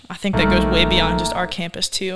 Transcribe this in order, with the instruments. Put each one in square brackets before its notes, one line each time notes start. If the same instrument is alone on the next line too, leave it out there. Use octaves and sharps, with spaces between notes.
[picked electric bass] A#1 G3 [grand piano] D#3 A3 A#3